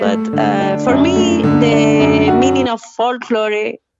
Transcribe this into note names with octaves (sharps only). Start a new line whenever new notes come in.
A3
D3
D4
F#2
A3
D3
D4
F#2
F#4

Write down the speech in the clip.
But uh, for me, the meaning of folklore